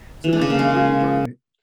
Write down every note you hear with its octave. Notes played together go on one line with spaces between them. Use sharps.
E3
D4
C#3
A#3
G#3